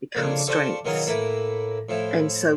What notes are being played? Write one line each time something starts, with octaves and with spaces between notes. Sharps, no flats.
F2 A#2 C#3 G#3 A#3 D4
F4 G4 A4 C5 D5 C#6
B2 D#3 F#3 C#4 F4 G#4
A2 A#3 E4 B4 A#5
A2 F3 E4